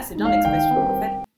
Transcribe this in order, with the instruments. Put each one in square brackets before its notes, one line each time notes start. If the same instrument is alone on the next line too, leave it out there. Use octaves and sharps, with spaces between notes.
[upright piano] G#3 D#4
[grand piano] F5
[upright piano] D#3 [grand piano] G5
[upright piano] G3 C4 G4 A#4